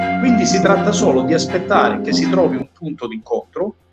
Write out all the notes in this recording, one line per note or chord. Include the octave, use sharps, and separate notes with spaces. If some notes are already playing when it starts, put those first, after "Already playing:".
Already playing: F#2 F5
F#2
F3
C3
G2
G#3
F2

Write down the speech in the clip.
quindi si tratta solo di aspettare che si trovi un punto d'incontro,